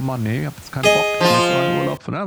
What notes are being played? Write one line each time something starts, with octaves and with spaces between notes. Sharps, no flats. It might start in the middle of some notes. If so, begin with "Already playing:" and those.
G#4 D#5
F3 F4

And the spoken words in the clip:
mal, nee, ich habe jetzt keinen Bock, ich will jetzt immer in Urlaub, ne?